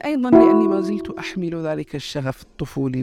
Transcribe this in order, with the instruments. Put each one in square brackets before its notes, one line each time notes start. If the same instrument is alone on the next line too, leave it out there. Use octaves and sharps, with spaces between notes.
[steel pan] E4 F#4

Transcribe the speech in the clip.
أيضا لأني ما زلت أحمل ذلك الشغف الطفولي